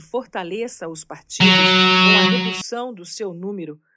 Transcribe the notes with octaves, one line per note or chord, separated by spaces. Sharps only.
F#3